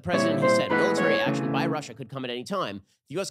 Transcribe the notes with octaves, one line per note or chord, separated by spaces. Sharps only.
A#2 G3 C4 E4 C#5
C5
A2 E3 G#3 B3 B4
C#5
C#3 E3 A3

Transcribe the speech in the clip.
president has said military action by Russia could come at any time, the U.S.